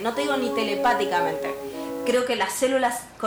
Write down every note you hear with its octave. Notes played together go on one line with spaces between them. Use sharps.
C#4 G#4 C#5 B5
C#6
B5
A5
C#6
C#4 E4 B4 D#5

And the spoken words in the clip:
No te digo ni telepáticamente. Creo que las células